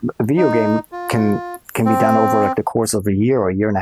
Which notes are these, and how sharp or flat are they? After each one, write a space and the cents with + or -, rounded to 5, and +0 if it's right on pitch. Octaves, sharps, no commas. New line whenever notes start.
D#4 -10
F4 +15
C4 +0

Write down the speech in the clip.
a video game can can be done over like the course of a year or a year and a